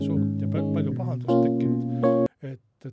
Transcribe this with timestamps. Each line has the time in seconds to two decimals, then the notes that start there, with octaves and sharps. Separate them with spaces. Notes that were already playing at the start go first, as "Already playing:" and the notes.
Already playing: G#2 D#3 G#3 C#4
0.17 G#2
0.54 D#3 G#3 C#4
0.91 B2
1.28 A#3 C#4 F4
1.66 B2
2.03 A#3 C#4 F4 C#5